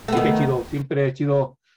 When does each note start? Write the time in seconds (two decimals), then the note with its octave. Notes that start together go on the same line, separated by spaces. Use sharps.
0.08 A3
0.12 B3
0.17 D#3